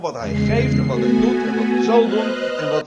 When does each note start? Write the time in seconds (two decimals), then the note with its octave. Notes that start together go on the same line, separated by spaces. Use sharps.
0.19 E2 C#3 G#3 C7
0.87 A3 B3 F#4 G#5
2.00 B4 C5 D#5 F6 F#6